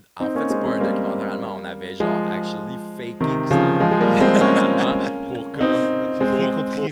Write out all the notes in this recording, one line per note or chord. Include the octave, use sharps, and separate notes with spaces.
C4 D#4
A#3 C#4
G#3 C4
G#3 C4
G3 A#3
F3 G#3
C3 D#3
C#3 F3
F3 G#3
G#3
G3 A#3
G#3 C4
A#3 C#4
C4 D#4
G#3 C4